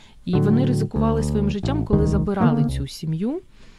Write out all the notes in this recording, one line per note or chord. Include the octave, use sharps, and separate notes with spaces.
A2 D3 F#3
D2
A1
D#1 C#2 D#3 G#3
D3 D#3 A#3 B3
C2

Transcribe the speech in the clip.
І вони ризикували своїм життям, коли забирали цю сім'ю,